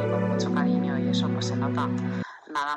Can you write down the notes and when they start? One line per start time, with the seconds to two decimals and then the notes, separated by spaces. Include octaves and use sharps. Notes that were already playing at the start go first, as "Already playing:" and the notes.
Already playing: A2 F#3 A4 B4 D5
0.28 A2 F#3 B3